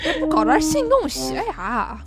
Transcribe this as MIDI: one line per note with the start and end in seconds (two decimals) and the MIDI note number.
0.16 0.90 63
1.15 1.34 48